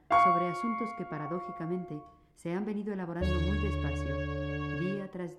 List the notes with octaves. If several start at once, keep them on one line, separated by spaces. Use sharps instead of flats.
F5 C#6
D#2 D3 C#5